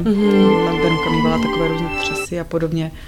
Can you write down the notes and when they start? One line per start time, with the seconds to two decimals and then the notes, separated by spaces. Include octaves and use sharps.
0.17 B3 D4 A4 C6
0.75 C6
1.04 B5
1.33 D4 G4 C6
1.90 E6